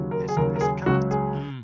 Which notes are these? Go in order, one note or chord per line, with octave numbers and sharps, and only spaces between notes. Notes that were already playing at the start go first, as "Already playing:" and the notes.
Already playing: D#2 C#3 F#3
A#4
G#4
D#2 C#3 F#3 A#4
A#4
G#4
C#2 C#3 F#3 F#4
G#4